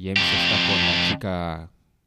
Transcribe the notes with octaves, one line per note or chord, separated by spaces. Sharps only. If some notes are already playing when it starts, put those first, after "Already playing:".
F2 G4